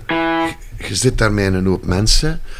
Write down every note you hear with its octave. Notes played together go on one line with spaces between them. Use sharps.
E3